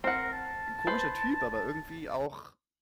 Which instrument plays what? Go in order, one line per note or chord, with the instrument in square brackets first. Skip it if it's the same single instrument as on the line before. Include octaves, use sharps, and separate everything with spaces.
[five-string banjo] C4 F#5 [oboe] A#4
[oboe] A5
[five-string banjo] B4 C5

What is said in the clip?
ein komischer Typ, aber irgendwie auch